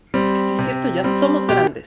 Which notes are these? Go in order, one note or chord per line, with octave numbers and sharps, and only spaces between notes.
G3 C4
C3
G3 C4
B2 G4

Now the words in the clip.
Que sí es cierto, ya somos grandes.